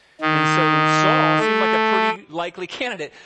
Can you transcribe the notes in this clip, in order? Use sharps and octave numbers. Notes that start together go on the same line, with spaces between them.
D#3
A3